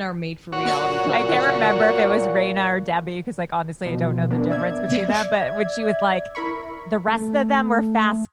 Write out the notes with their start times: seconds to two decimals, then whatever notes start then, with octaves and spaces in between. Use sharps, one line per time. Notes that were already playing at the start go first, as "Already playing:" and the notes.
0.52 A#2 F#4 C#5
3.86 B2 F3
4.31 A#3 B3 D4
4.50 D5 E5 G#6
6.35 E4 A#4 B5 C#6
7.08 A3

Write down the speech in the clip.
are made for reality television. I can't remember if it was Raina or Debbie because, like, honestly, I don't know the difference between them. But when she was like, the rest of them were fast